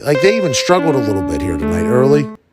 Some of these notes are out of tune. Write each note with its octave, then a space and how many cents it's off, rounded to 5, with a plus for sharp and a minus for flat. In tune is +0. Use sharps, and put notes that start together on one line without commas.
C5 -10
D4 -45
A3 -25